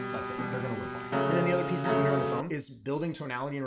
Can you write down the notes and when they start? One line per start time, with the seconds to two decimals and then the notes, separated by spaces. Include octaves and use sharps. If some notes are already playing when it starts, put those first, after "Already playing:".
Already playing: B2 G3
0.39 B2 G3
1.12 C#3 F#3 A3
1.84 C#3 F#3 A3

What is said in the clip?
That's it. They're going to reply. And then the other piece is when you're on the phone is building tonality and